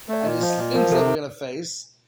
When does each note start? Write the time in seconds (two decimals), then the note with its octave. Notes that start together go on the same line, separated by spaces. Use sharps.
0.09 A3 D5
0.25 A#2 D#5
0.41 F3
0.50 D#5
0.57 A#2
0.74 F3 A#4
0.91 C3 A4